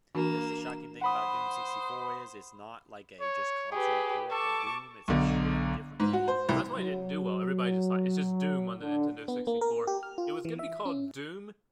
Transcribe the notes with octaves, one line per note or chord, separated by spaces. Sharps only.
E3 A#3 D4 F#4 E7
C5 F#5 B5 D#6
C#5
G4 G#4 B4
A4 A5 C#6 D6
B1 D3
G#2
F#4
C5
C2
F#3
D3
B3
A#3
A#4
G4
F6
F4
E3
E5
C#4